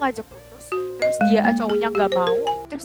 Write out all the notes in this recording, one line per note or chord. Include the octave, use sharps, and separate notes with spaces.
F#4
D#5
G#3
A#3
G#4
G4
C5
A#4
G#5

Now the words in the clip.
ngajak terus dia eh, cowoknya nggak mau terus